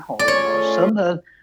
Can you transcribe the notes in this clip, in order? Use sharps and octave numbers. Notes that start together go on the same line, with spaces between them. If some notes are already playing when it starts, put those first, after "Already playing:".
D5
A3 C#4 F4 G#4 C#5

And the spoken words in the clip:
hội nó sớm hơn